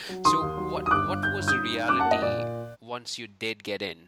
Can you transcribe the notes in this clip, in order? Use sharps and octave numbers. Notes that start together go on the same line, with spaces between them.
F#3
D#3 C6 D#6
D#2
F#3
D#2
D#6
G1 D6 F#6
G1
G1 G6
G1
D#6 G6
D#4
D#4
F#2 D6 F#6
F#5 A5
A#3
D#5
A#2 D5
A#2